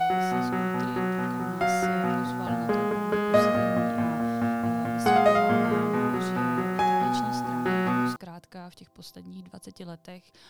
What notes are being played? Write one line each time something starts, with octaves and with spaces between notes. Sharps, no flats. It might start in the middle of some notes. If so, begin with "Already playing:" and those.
Already playing: F#5
F#3
B2
F#3
B2
F#3
B2
F#3
F#3 F5
F#3
B2
B2
A#2
G#3
G#3
G#3
A#2 D#5
A#2
A#2
A#2
A#2
A#2
A#2
A#2
G#3 F#5
F5
G#3 D#5
F5
A#2
G#3
B2
F#3
B2
F#3
F#3 G#5
B2
B2
B2
F#3
B2